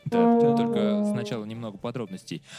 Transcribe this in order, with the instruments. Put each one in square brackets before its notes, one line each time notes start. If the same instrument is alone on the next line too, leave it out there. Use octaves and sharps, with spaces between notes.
[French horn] A#3
A#3
G#3